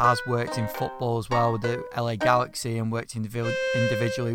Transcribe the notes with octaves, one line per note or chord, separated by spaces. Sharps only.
B4
C4 D#4
C3 C4
C#4 A#5 C#6
B4
D#4 G5
C5